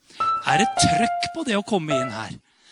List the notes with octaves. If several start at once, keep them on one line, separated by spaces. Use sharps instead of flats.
E6
G5
F5
E5